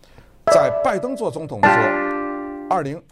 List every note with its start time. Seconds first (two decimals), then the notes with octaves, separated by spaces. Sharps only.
0.47 D5 E5
1.63 D4 F4 G4 A5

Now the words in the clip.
在拜登做总统的时候，二零